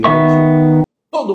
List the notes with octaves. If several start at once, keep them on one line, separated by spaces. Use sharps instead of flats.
D#3 B3 E5 C#6